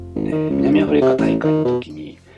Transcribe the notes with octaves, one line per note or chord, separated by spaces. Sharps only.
G#1
D#3
C#2
G2
D2
C3
A1
D#3
B2